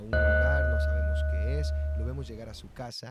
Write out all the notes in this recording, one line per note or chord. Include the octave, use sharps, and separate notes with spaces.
D2 D#5 F#6